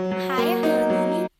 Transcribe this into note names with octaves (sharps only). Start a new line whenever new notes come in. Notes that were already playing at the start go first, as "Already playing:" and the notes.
Already playing: F#3
F#3
A#3
D#4
F#3